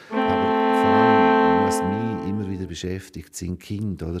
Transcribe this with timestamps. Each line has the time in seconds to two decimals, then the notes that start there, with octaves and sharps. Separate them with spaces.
0.11 A3 C4